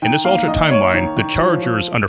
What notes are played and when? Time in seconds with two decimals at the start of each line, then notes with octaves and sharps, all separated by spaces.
0.02 D#3 G5
0.25 A#3 F5
0.47 D#3 D#5
0.71 A#3 C#5
0.94 D#3
1.17 D#3
1.39 F3
1.62 F3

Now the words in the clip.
in this alternate timeline, the Chargers under